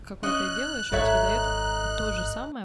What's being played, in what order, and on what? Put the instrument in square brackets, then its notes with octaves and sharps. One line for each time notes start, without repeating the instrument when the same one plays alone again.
[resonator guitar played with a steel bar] C#4 D#5 [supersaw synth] F#6
[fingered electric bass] G#1 G#2 [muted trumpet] D#4 [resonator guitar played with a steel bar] A4 C#5 E5